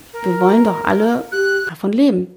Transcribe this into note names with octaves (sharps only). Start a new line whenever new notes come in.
A#4
G4 F#6